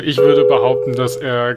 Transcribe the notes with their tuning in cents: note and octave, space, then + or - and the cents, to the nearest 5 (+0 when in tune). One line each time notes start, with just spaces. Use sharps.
G#4 -5 B4 +0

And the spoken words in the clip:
ich würde behaupten, dass er